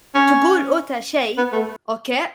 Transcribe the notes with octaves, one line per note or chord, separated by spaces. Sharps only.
C#4
B3
A3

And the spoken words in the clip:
تقول أوتا شيء okay؟